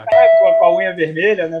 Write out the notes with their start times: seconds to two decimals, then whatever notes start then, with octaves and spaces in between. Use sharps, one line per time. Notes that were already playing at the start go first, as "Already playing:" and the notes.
0.12 E5